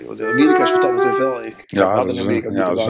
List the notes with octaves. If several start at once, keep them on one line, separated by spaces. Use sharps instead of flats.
A4
G4
F#4
E4
F#4
F#4
G4